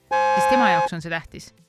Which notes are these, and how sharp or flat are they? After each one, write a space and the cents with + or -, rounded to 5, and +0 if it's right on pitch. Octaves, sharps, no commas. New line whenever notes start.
C5 +5 G#5 +25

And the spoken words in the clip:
siis tema jaoks on see tähtis.